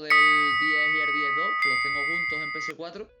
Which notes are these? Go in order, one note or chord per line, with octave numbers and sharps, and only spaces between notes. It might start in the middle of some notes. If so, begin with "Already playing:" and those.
D#6 B6 C#7
C7